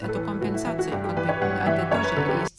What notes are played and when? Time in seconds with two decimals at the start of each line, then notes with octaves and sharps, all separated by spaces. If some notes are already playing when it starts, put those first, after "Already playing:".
Already playing: A2 B4
0.08 A4
0.16 E3
0.41 A2 F#4
0.54 E4
0.66 E3 E4
0.79 F#4
0.92 G2 G4
1.04 G4
1.17 E3 B4
1.29 C#5
1.42 G2 F#5
1.66 E3 E5
1.91 F#2 C#5
2.04 B4
2.17 D3 A4
2.29 G4